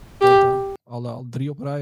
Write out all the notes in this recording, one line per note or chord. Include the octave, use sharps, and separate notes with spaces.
G4